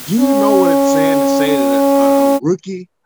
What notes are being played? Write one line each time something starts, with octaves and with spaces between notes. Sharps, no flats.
C#4
C#4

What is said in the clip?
you know what it's saying to say that a, a rookie